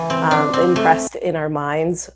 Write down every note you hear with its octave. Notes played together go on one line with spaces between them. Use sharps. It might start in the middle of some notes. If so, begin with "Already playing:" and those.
Already playing: E3
C4
D4
C4
A3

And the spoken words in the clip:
um, impressed in our minds.